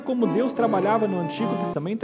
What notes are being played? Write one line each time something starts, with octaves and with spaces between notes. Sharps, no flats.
C4 C#4 E4
C#3 E3 D4 C#5
D4 A5
C#3 F3 G3 D4 F4 G#4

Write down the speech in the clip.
como Deus trabalhava no Antigo Testamento